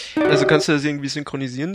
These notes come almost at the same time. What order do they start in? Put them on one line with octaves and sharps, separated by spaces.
D#4 D5 F#4 G4 D#5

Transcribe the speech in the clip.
Also kannst du das irgendwie synchronisieren?